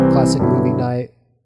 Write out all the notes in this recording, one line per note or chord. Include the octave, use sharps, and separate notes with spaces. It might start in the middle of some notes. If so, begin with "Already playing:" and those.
Already playing: C2 C3 E3 G3 C4
G2 D3 F#3 B3 E4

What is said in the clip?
Classic movie night